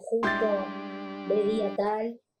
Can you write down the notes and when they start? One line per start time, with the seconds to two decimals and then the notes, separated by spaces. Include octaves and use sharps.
0.23 G3 G#3 D4 E4 G4 C6 G6 A6